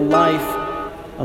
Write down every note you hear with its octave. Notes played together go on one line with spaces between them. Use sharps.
D4 D#6